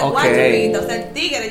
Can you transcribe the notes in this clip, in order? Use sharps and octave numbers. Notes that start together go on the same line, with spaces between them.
D3 F3 A3 A4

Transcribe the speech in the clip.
Guachupita, o sea, el tigre